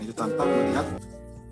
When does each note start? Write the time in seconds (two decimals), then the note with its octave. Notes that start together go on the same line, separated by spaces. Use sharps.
0.17 D#3 B4
0.40 F#3 C#4 G#4 C#5
0.63 F2 D#4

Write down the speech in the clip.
itu tanpa melihat